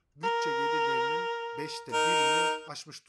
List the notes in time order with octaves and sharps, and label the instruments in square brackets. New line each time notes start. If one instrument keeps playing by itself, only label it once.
[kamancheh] A#4
[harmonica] D#4 A#4